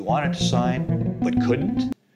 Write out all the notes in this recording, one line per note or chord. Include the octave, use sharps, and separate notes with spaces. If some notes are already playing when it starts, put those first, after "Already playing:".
E3
F3
A#2 F3
F3
F3
E3
A#2 E3
F3
F#3
B3
A2 B3
C4
B3
C4